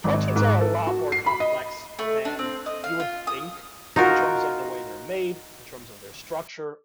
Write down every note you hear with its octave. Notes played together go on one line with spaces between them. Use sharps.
G#1
G#2
A4
F#4
C7
B5
D#5
A3
D4
C4
D#5
F5
F4
D#6
D#4 F4 F#4 A#4